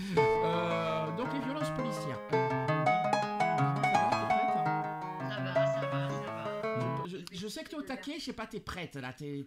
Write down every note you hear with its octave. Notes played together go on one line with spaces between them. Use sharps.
A2 A4
E3
A2
A3 C#5
A2
A3
D#3
D#3
D#3
G#3 C5
G#3
G#3
C3 A4
C3
D#3
G#3 F#5
G#3
G#5
G#3
E3 F#5
C#3
G#3
F#5
A2 G#5
A2 G#5
A3 F#5
G#3
D#3
D#3
F#3
C3
C3
C#3 E5
C#3
C#5
C#3
G#3
A2
G#3
A3
E3